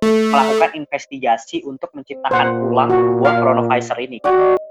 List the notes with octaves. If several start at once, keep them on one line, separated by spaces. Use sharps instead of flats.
A3
A#2 C5 F#5
F#4
F5
F#4 G4 D5